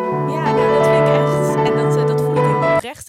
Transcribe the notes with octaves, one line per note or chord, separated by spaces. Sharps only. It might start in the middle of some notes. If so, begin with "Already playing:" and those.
Already playing: F#3 A3 B4
D3
D3
A3 A4
B4
F#3
D5
D3 E5
D3
D5
A3
F#3
D3
A4
D3
D3
B3
B3
D3 B4
D3
E5